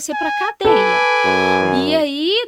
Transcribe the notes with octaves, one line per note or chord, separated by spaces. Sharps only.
G#5
A4 B4 G#5 D6
F#2